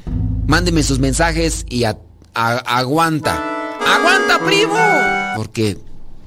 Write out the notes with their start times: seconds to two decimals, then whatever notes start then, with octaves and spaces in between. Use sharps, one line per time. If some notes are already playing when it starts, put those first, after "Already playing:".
0.07 G#1 E2
3.23 D4 D#4 A4 B4 E5
3.79 A#3 B3 C#4 G#4
4.41 D#3 E3
4.76 G3 G4 F#5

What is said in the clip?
mándenme sus mensajes y aguanta. ¡Aguanta, primo! Porque